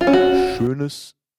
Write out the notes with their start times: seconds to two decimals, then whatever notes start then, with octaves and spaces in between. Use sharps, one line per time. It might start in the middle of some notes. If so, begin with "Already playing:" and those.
0.01 F4
0.07 C#4
0.13 F#4